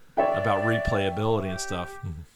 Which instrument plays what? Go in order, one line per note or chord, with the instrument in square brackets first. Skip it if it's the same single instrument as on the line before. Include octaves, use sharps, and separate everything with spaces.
[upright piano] C#5 E5 G5 [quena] D5
[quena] G4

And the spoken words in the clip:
about replayability and stuff, mm-hmm.